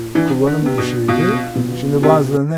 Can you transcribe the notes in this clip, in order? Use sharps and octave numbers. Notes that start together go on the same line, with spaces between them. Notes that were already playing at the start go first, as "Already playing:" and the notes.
E3 D4
D3
C3 B3
B2
B2 F4
B2
C3 D4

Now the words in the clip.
kullanım dışıydı. Hı hı. Şimdi bazılarına